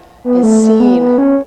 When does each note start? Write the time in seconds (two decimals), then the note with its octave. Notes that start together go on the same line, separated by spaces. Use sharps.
0.24 B3
0.43 A3
0.62 A3
0.80 B3
1.00 B3
1.18 C#4